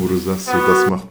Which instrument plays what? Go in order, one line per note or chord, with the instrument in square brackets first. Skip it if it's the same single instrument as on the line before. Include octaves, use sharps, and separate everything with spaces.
[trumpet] B3 [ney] F#4